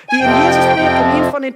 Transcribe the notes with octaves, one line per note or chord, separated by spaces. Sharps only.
G#5
F2 C3 F3 C4 G5
F2 C3 F3 C4